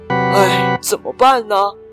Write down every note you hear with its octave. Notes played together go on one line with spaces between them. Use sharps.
C3 F#3 G4 B4 F#5 B5